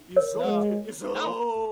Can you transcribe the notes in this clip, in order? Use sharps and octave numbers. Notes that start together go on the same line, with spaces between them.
A#4 C#5
G#3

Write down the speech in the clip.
Izo Não. de... Izo!